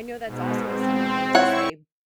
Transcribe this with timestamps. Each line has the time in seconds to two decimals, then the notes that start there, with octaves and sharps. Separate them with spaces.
0.24 G#2 B2
0.63 C4
1.35 E4 C#5 F#5 C#6